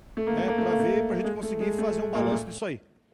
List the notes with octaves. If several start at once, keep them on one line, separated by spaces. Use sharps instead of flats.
A3
A#3
A3
A#3
A3
A#3
A3
G#3
A3
G#3
A3
A#2 A#3
A3